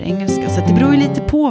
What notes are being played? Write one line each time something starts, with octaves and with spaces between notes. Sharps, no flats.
G3
C4 G4
G2
F3
C#3
G3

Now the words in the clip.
engelska. Så det beror ju lite på